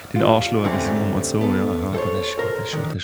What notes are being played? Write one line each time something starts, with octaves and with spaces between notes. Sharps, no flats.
G2 F4
A#2 D3 G3 A3 C4 C#4
B3 A4
A4 C5 C#5
A4 A#4 C5
D#3 D4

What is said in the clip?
deinen Arsch schauen, sagen wir mal so, ja. Aber das ist, ja, das ist, das